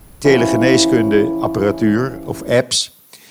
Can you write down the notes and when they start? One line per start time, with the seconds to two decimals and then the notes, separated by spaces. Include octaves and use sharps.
0.24 E3 F3 C#4 G4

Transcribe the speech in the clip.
telegeneeskunde apparatuur of apps,